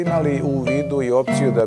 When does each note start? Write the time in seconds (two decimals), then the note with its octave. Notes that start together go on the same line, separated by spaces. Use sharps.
0.06 F2 C#3 E3 E5
0.67 D5
1.27 C#3 G3 A#3 E5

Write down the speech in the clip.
imali u vidu i opciju da